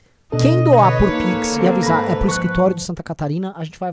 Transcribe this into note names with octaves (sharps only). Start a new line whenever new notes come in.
B2 D4 A4 D#5
D3 B4 C#5
A#3 D#4 A4 C#7
D3 C4
G#2 B4 B5 A#6
F3 C#6 F#6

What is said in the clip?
quem doar por Pix e avisar é pro escritório de Santa Catarina, a gente vai